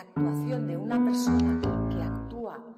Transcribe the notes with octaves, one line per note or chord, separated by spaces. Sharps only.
D3
B3
E2
A1